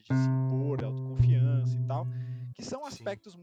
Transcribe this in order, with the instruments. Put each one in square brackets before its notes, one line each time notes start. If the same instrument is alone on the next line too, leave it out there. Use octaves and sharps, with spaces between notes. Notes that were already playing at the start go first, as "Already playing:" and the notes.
[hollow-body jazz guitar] C3
[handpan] B2